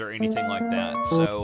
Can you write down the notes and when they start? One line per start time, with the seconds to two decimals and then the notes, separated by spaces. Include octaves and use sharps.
0.20 A3
0.37 F5
0.60 A#3
0.77 D5
0.94 C#6
1.11 E3